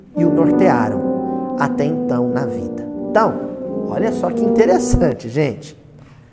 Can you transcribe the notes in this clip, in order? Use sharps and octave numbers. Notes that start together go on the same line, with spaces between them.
F2 C#3 F#3 A#3 D4
B3
G2 D#3 F#3 A3 C4
A#1 A2 E3 B3
G#2 F3 A#3
D4
B1 B2 G3 A#3
C4
F#2 D#3 G#3 C4
B3
C2 B2 G3 A#3
B3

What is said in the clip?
e o nortearam até então na vida. Então, olha só que interessante, gente.